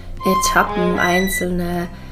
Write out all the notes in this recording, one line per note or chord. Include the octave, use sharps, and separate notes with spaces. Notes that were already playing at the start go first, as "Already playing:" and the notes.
C6
G#3
B6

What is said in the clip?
Etappen, einzelne